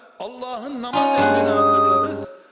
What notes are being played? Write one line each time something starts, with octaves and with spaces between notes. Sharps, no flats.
C#4 D#4 F4 G#5
G2 G#3 F#5
D#6